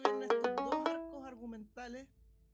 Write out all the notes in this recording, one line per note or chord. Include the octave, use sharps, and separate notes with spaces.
G#3
A#3
B3
C#4
D#4
E4